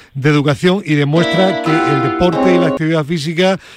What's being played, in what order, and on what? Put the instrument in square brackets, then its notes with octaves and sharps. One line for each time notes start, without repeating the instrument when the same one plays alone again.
[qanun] A#3 D4 [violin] E4
[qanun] E4 G4 F5 [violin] F4 [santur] F#5 E6
[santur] G#3 C4 [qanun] D#4 [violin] C#5